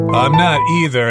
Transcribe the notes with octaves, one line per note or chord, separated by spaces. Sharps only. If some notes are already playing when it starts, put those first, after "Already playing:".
Already playing: A2 E3
C6
B5
A5
B5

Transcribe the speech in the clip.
I'm not either.